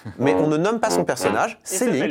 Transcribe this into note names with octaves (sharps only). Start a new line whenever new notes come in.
F#2
F2
F#2